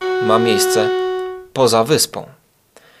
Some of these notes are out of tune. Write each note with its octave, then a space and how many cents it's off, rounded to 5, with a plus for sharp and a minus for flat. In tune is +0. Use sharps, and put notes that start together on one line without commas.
F#4 +5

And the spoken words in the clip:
ma miejsce poza wyspą.